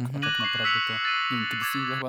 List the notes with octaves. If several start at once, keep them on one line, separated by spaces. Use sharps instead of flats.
D6 F#6 G#6 A#6 D#7 F#7
C#6 C7
E6 B6 C#7 F7
A6 D#7
D6 G#6 A6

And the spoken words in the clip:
mhm. a tak naprawdę to, nie wiem, kiedy single chyba